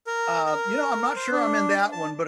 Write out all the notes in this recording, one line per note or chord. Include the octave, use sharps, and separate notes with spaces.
A#4
A#4
C5
D4
A5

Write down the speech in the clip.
Uh, you know, I'm not sure I'm in that one, but